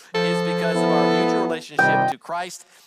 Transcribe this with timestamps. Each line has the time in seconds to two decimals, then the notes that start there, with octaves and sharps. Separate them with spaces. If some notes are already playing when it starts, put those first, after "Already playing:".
0.15 F3 A4
0.74 B3 E4
1.79 G2 C3 D#3 G3 F4 D#5 G5